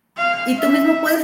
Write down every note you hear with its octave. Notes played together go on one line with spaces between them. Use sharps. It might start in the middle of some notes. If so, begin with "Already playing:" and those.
F5
E5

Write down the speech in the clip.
Y tú mismo puedes